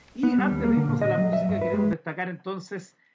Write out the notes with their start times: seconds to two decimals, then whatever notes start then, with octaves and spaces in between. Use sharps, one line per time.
0.23 B3
0.38 G3
0.52 D#2
0.64 A#3
0.77 D3
0.88 A#2
1.02 D#5
1.17 F#3
1.33 E5
1.49 G2
1.62 B4
1.74 G#3